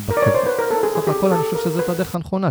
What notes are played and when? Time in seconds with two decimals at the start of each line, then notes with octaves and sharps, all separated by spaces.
0.11 A#4
0.17 D5
0.22 C#5
0.34 C5
0.47 B4
0.59 A#4
0.70 A4
0.83 G#4
0.95 G#4
1.07 G4
1.32 A4
1.55 A#4
1.79 B4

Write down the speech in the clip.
בחברה. כן, סך הכל אני חושב שזאת הדרך הנכונה,